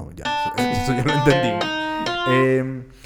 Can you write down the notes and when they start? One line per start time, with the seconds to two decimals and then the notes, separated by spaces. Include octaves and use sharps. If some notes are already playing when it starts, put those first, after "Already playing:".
0.25 D4
0.58 B3
1.08 D4
1.30 F3
1.61 D#4
2.06 F4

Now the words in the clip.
Ya, eso, eso ya lo entendimos. Em,